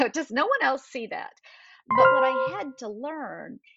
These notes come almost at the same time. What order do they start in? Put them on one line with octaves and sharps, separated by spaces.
C6 B5 C5 F6